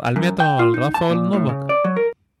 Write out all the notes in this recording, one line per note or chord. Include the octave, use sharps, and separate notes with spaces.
F#2
G5
F4
D#4
A5
A#2
A2
C#3
D5
F#3
A#4